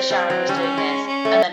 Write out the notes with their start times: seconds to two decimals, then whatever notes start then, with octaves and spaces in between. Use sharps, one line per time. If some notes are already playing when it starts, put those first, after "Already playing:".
Already playing: C4
0.10 G3
0.30 F#3
0.49 G3 C#4
0.56 F#3
0.63 G3
0.78 G#3
1.07 C#4
1.25 A3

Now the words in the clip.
Sharon was doing this, and then